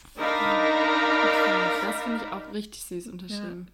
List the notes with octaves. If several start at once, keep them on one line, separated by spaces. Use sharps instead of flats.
D4 D#4 A#4 F5 A#5 B5